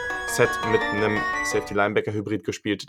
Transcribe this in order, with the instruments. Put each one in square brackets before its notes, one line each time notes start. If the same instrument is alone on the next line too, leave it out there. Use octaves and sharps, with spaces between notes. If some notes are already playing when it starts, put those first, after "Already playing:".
Already playing: [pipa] B4 [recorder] G#6
[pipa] F#4
A#3
F#4
A#3
[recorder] A#6
[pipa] D4 [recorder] A6
[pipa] A#3
[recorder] A#6
[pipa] F#4
[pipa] D3 [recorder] B6
[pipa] B3